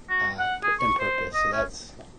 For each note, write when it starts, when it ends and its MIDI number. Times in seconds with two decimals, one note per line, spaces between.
0.09 0.28 66
0.39 0.55 78
0.63 0.73 68
0.79 0.96 85
0.99 1.26 72
1.33 1.50 75
1.52 1.63 61